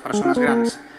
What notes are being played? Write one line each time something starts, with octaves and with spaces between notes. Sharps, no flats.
G#3
F4
B3
A#3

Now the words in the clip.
persones grans.